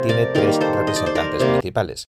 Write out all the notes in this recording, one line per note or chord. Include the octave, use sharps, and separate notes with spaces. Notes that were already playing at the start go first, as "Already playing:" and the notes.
Already playing: C3 F3 A3 C5
A#4 D5
D#3 G3 A#3 A#4 D5
A4 C5
D#5
D5
C5
A#4 D5
C3 G3 A#3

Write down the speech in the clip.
tiene tres representantes principales.